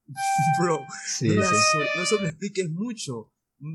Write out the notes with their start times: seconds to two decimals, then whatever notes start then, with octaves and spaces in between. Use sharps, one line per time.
0.18 G5
1.38 D#5
1.79 D5